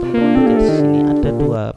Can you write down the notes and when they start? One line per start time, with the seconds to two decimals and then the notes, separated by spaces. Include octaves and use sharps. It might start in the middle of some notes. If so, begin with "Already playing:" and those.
Already playing: F4
0.14 A#3
0.21 D4
0.35 C4 A4
0.44 A#3 G4
0.53 A3 A4
0.69 D#3
0.80 D3
1.23 A#2
1.40 D3